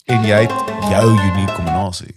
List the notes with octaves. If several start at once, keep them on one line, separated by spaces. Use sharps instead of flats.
F#4
A3
C#4
C4
A3
G#3
C5
D4
A#2
E5
F#4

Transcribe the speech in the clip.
En jy het jou unieke kombinasie.